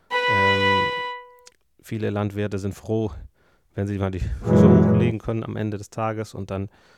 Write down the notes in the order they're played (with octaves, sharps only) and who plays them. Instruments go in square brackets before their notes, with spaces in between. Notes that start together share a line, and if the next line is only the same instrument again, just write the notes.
[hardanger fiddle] B4 B5
[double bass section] F#2 A#2 E3 F#3 G#3